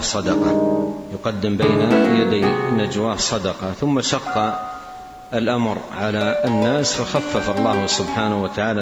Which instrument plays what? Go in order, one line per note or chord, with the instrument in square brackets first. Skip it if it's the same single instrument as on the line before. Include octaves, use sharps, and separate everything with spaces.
[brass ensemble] G2 C3 D#3 G#3 D4 D#4
[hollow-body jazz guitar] C2 D3 E3 G#3
A3 B3 C#4 E4
F#3 A#3
C3 F#4 G#4
[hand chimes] F#5 D#6 F6
[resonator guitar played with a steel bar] D5
A#2
B4
B3
F#3
D4
G5
C4
G4
G#5
C#4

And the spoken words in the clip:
صدقة يقدم بين يدي نجواه صدقة. ثم شق الأمر على الناس فخفف الله سبحانه وتعالى